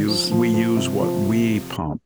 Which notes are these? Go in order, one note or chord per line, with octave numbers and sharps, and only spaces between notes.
F3
F3
F3
C3
F3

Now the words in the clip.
use we use what we pump